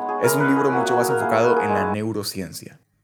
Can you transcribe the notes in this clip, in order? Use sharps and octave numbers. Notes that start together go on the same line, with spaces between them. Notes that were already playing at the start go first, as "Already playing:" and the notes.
Already playing: G#3 B3 D#4 C#5
G#4
G#3 C#4 E4 A#4
B4
G#4
F#3 A#3 E4 F#4
F#4
A#4
A#3 E4 G#4
A#4
B4
G#4
G#3 D#4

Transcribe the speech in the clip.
Es un libro mucho más enfocado en la neurociencia